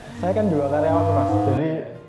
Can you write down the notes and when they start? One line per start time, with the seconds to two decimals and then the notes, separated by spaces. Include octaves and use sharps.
0.12 G2
0.90 G2
1.29 G#2